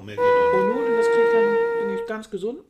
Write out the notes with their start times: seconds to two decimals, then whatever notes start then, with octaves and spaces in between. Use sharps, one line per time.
0.20 B4
0.74 A#4